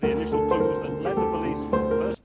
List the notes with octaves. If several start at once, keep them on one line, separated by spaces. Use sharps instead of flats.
D2 A#4
D3 A4
C5
D2 A#4
D3
G4
D2 A4
D3
D2 C5
A#4